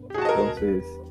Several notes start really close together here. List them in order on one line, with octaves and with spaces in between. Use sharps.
G#4 F#4 A5 D#5 A#4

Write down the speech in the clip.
Entonces,